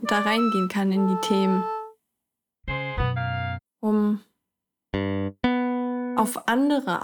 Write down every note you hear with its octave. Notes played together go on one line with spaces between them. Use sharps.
D5
E6
A4
C#3 G#3 C5
F#2 B2 B3
A#2 F5
G2
B3